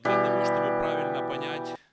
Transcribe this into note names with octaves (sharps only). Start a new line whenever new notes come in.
B2 E3 G3 G4